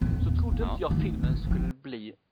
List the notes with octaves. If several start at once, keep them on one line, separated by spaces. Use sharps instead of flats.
F2
E2
A#3
D2 D#3
D3
F3 F4